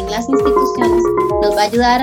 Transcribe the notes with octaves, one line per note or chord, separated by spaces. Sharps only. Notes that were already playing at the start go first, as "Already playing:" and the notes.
Already playing: A#4 F5 C6
G#4
G#4
F#4
F4
F4
G#4
F#4
F4 G#4 D#5 G#5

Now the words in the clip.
en las instituciones nos va a ayudar